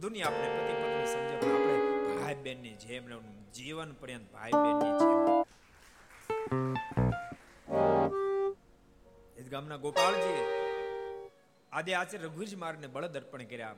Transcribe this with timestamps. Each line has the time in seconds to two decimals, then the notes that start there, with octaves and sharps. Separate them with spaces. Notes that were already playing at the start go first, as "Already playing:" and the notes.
0.24 D2 A#3 G4 A4
1.42 C#4 D4 G#4 B4
4.52 D4
4.81 G5
5.00 E4
5.27 F5
6.30 A4
6.51 C3
6.76 A5
6.97 B1
7.12 F5
7.69 F#2 D#3 G3 G#3 A#3 C#4
8.10 G4
9.96 G4 A#4 C#5 A#5 D#6